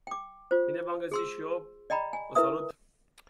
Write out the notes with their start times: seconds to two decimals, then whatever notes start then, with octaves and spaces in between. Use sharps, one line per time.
0.07 G5 D6
0.51 F4 C5
1.12 G#4 C6 E6
1.90 D5 D#5 G5 A#5 B5
2.13 G#5
2.35 E4 A#4 B4 E5 D#6